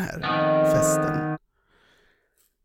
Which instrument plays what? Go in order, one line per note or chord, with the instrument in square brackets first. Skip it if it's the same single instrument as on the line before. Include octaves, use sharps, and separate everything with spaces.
[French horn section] F2 D#5 [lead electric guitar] D#3 B3